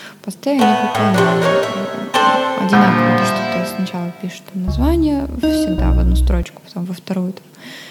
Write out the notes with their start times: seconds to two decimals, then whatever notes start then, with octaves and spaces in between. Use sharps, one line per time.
0.59 A3 B3
0.95 A2
1.14 C3 C#4 D4
1.42 D#4 A#4 C5 C#5
1.63 E5
2.14 C4 D4 A4 C5
2.73 A#2 D3 F3 G3 F#5 B5 G6
3.20 E4
4.68 C#2
5.43 D#4
5.78 B1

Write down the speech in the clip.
посты, они выполнены одинаково. То, что ты сначала пишешь там название, всегда в одну строчку, потом во вторую.